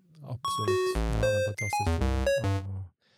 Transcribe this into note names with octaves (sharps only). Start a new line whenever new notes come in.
C#6
F#4
A1
C5
C7
G#5
E2
C2
C#5
G2